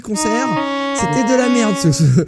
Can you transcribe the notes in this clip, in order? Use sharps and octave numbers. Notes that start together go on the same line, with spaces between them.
D#4
C#4
A#3
C#4